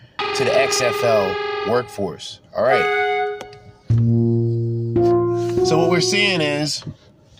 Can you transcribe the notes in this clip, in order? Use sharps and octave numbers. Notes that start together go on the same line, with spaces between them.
G4 G#4
G#4 F#5
A#2
F4
F#4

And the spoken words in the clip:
to the XFL workforce. All right. So what we're seeing is,